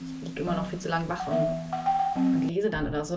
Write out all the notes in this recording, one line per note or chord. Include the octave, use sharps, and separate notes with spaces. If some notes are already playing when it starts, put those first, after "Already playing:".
Already playing: E3 C4
D#3 F#3 B3
F#5
E3 B3 E5
F#5
G5
F#5
F#3 C4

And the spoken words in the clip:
liege immer noch viel zu lang wach und, und lese dann oder so.